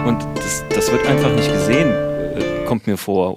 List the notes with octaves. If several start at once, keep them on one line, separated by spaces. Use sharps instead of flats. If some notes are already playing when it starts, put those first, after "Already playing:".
Already playing: D3 A3 D4 A4
C5
A4
C5
D3 A3 C4 D5
D5
F5
D5
C5
D5
F3 D4 D5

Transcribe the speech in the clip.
Und das, das wird einfach nicht gesehen, äh, kommt mir vor.